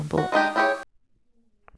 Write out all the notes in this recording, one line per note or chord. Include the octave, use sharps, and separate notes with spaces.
F#4
G#3 D4 D#4 G4
D4 E4 G4 G#4 C#5